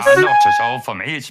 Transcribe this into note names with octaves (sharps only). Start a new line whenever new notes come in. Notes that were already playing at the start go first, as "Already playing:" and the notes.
C#5
F#4
G#5